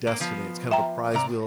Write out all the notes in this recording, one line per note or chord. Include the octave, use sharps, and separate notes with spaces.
A#3
F3 B3
E5 G5 A#5
C3 D5 A#5